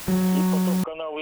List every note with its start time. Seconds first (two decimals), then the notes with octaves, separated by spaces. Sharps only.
0.08 F#3